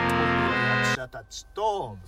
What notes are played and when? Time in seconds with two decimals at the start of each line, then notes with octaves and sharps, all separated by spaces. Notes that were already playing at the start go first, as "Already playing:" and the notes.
Already playing: F2 C3 F3 A#3 A#4
0.47 B2 G#3 C5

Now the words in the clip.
おえーと役者たちと、うん。